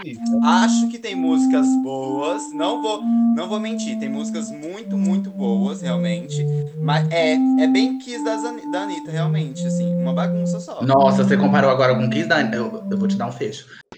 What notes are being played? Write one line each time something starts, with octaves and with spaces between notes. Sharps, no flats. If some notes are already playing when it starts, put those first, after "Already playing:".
A#3
C4
D4
D4
A#3
A3
G3
G3
F3
D3
D#3
C4
D4
D4
D#3
F3
G3
A3
A3
G3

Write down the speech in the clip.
Acho que tem músicas boas. Não vou, não vou mentir. Tem músicas muito, muito boas, realmente. Mas é, é bem Kiss das Ani- da Anitta, realmente, assim. Uma bagunça só. Nossa, você comparou agora com o Kiss da eu, eu vou te dar um fecho.